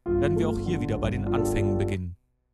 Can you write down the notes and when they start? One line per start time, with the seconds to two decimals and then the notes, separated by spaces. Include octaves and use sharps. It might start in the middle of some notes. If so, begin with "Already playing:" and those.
0.06 G1 F4
0.36 A3
0.66 D3
0.97 G1
1.26 D4 F4
1.37 A4
1.42 G4
1.56 D4 F4
1.71 G4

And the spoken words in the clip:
werden wir auch hier wieder bei den Anfängen beginnen.